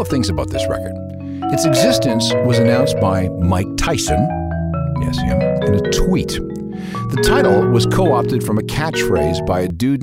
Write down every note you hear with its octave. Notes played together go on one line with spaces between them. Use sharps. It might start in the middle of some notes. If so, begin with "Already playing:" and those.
Already playing: F#2 B4
D#4
F#2
C#4 C#5 E5
F#3
C#3
C#4
E4 F#5
E5
E4 D#5
C#5 E5
A#2
A#3
G#2 B4 D#5
A#3 A#4 C#5
C#5
D#3 B4 D#5
D#3 C#5 E5
C#4
E4
C#4
E4
E3 D#5 F#5
E2
E3
C#3
B3
F#3
C#5
D#3 B4 D#5
B3 G#4 B4
G#3 F#4 A#4
G#3
E4
G#3
F#3
A#2
A#3 G#4
F#4
F#3
F#4
A#2
D#4
A#3 G#4
A#2
D#3
A#3
A#3 F#4 A#4
D#3 E5 G#5
F#2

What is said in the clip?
of things about this record. Its existence was announced by Mike Tyson, yes, him, in a tweet. The title was co opted from a catchphrase by a dude